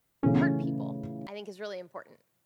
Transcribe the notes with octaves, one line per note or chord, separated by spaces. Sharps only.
C#3 E3 A3 C#4
B3
C#4